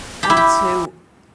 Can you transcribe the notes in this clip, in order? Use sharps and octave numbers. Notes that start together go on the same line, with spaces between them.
G4
E4
G4